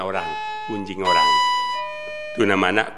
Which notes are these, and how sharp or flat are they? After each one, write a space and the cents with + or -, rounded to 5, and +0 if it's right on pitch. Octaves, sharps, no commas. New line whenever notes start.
A4 -45
B5 +5
D#5 -40